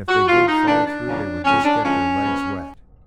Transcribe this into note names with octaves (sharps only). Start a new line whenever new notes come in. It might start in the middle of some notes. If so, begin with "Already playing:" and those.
F#4
G#2 E3 G3 F4
D#4
C#3 E3 A3 D4
D4
E2 C#3 F3 A#3 C#4
F2 C#3 F3 A3 C#4
D4
D2 D3 F3 G#3 C#4
A#2 F3 G#3 B3